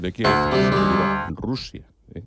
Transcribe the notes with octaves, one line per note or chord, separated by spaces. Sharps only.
D2 F#4
C3 G3
G3 G#3